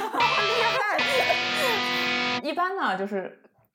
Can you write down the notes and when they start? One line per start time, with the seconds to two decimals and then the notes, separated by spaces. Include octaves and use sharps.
0.21 D5 E5
0.99 B3 F4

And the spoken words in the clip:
厉害！一般呢，就是